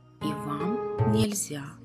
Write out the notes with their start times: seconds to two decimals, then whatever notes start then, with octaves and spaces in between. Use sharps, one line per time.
0.21 G#3
0.60 G#4
0.98 A2